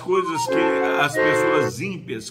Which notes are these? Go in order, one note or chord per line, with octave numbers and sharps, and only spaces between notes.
C#6
C6
A#5
C#4 F#4 A4 C5 A5
A5
F#5
F5
D#4 F#4 A4 C5 D#5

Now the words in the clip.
coisas que as pessoas ímpias,